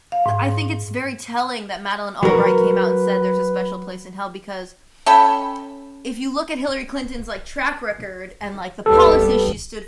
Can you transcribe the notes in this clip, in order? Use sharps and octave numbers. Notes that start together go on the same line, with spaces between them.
F5
G#2
F#3 A#4 B4
C#4 A4 G5 B5
D#2 G3 B3 A4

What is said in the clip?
I think it's very telling that Madeline Albright came out and said there's a special place in hell because if you look at Hillary Clinton's like track record and like the policies she stood